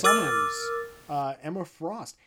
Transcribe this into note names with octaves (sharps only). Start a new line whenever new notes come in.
A#4 D6 E6 F6 A6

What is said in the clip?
Summers. Uh, Emma Frost.